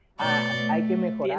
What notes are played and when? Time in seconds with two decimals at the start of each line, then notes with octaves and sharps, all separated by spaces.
0.20 B2 A3 C#5 D5 G6 A6
0.56 A3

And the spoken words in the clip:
ah, hay que mejorar.